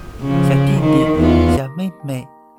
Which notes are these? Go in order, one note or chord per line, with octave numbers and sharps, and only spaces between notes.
C#3 F3
D#3
E2 B3 F4